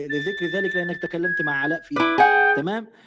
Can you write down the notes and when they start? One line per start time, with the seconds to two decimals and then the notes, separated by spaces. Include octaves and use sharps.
0.10 A6
1.24 G#6
1.96 E4 B4 D6
2.18 G#4 F#5 G5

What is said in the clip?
لذكر ذلك لأنك تكلمت مع علاء فيه. تمام؟